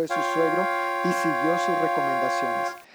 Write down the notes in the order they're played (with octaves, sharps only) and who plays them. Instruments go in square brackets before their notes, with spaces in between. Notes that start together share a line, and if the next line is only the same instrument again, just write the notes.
[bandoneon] F4 C#5 F5 G5